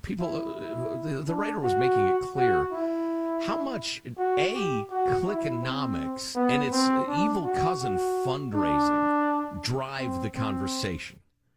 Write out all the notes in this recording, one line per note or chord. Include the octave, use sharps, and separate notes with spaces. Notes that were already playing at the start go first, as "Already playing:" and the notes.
E4
E4
D4
F#4
F#4
E4
F#4
G4
F#4
E4
C4
B3
C4
D4
F#4
F#4
D4
C4
C4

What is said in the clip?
People, uh, the, the writer was making it clear how much a clickonomics and its evil cousin fundraising drive the conversation.